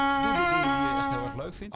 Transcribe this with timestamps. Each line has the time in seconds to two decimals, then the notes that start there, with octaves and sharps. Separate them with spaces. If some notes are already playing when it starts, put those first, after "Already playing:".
Already playing: C#4
0.35 F4
0.63 C#4